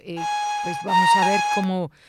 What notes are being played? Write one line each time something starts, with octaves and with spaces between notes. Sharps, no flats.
G#5
A#5
G#5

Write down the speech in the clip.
Eh, pues vamos a ver cómo,